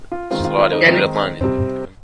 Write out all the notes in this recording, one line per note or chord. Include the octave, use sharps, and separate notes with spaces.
F4
D#3 G#3 C4 F4
F4
F4
D#4
D#3 G#3 C4
C3 G3 C4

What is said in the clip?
أستراليا يعني- والبريطاني